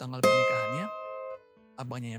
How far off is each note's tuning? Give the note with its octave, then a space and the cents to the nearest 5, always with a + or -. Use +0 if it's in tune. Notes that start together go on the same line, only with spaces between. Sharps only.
C5 +10 D#5 +25